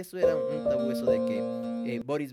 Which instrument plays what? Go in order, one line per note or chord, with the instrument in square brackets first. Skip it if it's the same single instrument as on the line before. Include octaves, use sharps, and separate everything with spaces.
[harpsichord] A#3 [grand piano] C5
[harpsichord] A#2
[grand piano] D5
[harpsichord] A#3
[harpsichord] A#2 [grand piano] C5
[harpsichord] A#2
A#2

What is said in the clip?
eso era un tabú, eso de que eh, Boris